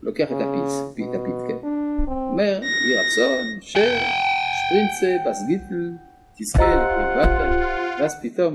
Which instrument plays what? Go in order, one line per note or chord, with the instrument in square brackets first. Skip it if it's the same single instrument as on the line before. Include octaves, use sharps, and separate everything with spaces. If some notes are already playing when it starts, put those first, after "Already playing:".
[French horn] C#3
B2
D4
C4
[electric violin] A#6
[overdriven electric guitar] F#5 G5
[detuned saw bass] F4 [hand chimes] G4 C5 [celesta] D#5 A#5 E6 [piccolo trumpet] F#5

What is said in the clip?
לוקח את הפיץ, את הפיתקה אומר יהי רצון ששפרינצה בסגיטל תזכה לפרי בטן, ואז פתאום